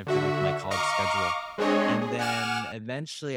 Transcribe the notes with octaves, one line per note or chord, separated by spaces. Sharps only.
D3 F#4 E5
D#5 F5 A#5 C#6 D6 F6
G#3 C4 D4 G#4 C#5 D#5
G#4
F#5 G#5 D6 F6 E7